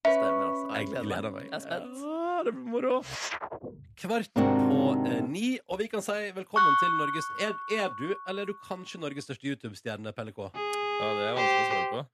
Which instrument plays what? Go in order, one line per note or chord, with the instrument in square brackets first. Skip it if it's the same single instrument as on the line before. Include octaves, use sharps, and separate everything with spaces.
[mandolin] C#4 B4 [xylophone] E5
[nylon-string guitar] G#2 C3 D#3 C4 D4 F#4
[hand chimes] C#6 F#6
[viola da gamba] G#4
G4 C5